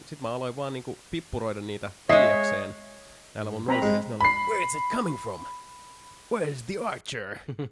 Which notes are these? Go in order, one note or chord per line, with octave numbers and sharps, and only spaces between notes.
G#3 C#5 D#5 E5 C7
C4 A#5 B5
G#3
B5 C7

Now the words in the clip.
sitten mä aloin vaan niinku pippuroida niitä hiljakseen näillä mun mm. nuolivyhdillä, ne oli, where is it coming from? Where is the archer?